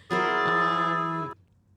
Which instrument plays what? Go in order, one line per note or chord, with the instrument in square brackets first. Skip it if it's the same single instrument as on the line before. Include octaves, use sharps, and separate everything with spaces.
[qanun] F#3 A#4 C5 [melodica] E4 [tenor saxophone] G#4 [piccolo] A6